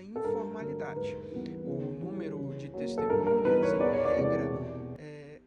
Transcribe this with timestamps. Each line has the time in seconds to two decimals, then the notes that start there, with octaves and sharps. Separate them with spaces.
0.16 A4
0.24 G2 A#4
0.61 D3 F#3
0.96 G#2 B4
1.32 E3 G3 B3
1.67 C#3
2.03 E3 G3
2.38 C#3
2.74 F#3 A#3
2.98 A4
3.10 G2 A#4
3.27 A#4
3.45 E3 G3 B3 D#4 B4
3.63 C#5
3.80 E2 D5
3.93 C#5
4.05 D5
4.16 C3 E3 G#3
4.52 B2